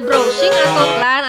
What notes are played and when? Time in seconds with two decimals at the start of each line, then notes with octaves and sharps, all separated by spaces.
0.02 B4
0.12 G#3 B3 A#4
0.25 B4
0.38 C#5
0.51 F#3 A#3
0.64 D#3 F#3
0.77 C#3 E3